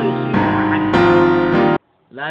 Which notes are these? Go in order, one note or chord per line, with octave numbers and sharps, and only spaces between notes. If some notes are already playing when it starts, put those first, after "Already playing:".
Already playing: C3 D#3 A#3 F4
G#1 G2 D#3 G#3
G#1 G#2 F3 C4 F4
D#3 G3 A#3 F4